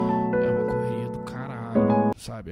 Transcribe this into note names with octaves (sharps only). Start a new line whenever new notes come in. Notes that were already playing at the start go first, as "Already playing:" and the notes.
Already playing: B2 F#3 A3 B5
A5
B4
B4
A4
B4
A2 G#3 B3 C#5
G#5